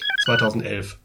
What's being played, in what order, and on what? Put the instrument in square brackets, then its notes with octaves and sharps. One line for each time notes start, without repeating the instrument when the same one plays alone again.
[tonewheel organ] G#6
G5
G#6
F#6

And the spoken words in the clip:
2011.